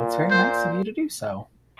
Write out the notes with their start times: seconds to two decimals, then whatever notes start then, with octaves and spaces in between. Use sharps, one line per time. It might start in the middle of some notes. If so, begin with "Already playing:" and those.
Already playing: A#2
0.30 A#2 C5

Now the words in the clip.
It's very nice of you to do so.